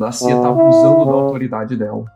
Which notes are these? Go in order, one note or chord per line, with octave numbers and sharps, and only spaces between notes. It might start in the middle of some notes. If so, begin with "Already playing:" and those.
B2
E4
C#3